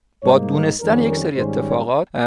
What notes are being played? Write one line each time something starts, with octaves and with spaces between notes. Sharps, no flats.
G#2 G3 A#3 D#4 C#5
A#4
F2 D#3 G3 C#4 A#4
A#4
G#2 D#3 G3 C#4 C5
C#5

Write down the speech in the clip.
با دونستن یک سری اتفاقات